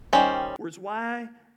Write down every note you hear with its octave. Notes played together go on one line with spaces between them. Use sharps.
D#3 G3 C#4 C5